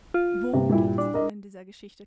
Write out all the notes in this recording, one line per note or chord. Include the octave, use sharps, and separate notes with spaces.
F4
G2 C3
A#2 G3 E4
D4
A#4 D#5